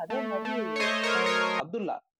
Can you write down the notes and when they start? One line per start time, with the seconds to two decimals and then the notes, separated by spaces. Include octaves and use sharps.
0.10 A3
0.45 A3
0.76 C#5
0.80 A3 C5 D#5
1.03 A#4 C#5
1.15 F#3
1.26 A#4 C#5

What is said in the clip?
அதே மாதிரி அப்துல்லா